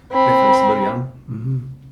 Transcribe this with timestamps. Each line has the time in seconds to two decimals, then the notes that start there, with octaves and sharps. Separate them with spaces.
0.12 C4 B5